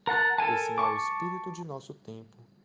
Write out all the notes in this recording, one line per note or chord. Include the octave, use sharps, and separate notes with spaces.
A#4 F#5 A5 F#6
A4 A#4 G#5 A5
A5 C#6 D6